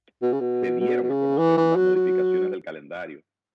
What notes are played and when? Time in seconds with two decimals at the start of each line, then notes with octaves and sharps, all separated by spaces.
0.22 B2
0.32 C#3
0.40 B2
0.80 B2
1.03 B2
1.09 C#3
1.38 E3
1.57 E3
1.76 F#3
1.95 F#3